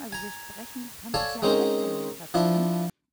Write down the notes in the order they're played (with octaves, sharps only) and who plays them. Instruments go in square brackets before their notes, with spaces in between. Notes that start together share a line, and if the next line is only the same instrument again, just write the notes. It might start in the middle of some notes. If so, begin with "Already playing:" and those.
[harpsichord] G#5 A#5
A4 C#5 D5 F5 G#5 A5
G#3 C4 C#4 D#4 A#4 C5
F3 D4 E4